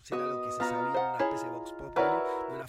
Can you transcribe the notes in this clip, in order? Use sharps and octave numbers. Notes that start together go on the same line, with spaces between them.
B3 F#4 D#5 D#6
B3 F4 F#4 F5 A#5
C5 F#5
E4 G#4 C#5
E4 F#4 A#4 B4 C#5 D5